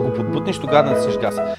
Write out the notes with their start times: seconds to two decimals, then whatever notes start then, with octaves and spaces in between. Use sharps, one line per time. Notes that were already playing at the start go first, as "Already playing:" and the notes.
Already playing: A2 G#4 B4
0.27 E3
0.67 A2 D#5
0.78 E5
0.91 B4 D#5
1.07 G#3
1.37 E5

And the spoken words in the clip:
го подбутнеш, тогава да наснеш газ.